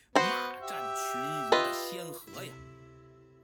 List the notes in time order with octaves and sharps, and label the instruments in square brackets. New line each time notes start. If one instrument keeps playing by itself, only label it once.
[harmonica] B3 [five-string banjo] F#4 C5
[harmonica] G4 E5
[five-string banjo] F4 B4 D#5